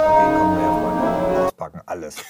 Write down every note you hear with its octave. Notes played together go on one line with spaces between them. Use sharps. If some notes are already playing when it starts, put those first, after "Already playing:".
Already playing: D#4
C#3
F#2
F2
C#3
A#3
F2
D#4
F#3 E4
C#3
F#4